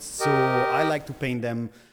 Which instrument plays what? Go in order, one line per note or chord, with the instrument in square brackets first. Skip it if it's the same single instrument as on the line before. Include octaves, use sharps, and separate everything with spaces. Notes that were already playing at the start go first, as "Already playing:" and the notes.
[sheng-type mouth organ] G4 A#4 D#5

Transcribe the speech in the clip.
So I like to paint them